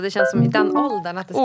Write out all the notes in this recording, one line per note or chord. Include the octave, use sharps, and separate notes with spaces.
C5 E5 F#6 G6
C3 D#3 A#3
D4 F#4
D4 A5 C#6
G#5